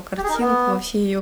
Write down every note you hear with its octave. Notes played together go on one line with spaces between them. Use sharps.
G4
G#4
D#4
A#4
B3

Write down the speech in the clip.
картинку во всей ее